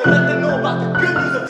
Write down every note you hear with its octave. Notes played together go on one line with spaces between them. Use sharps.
C3 F3 A3 F#6
G6
F#6
F6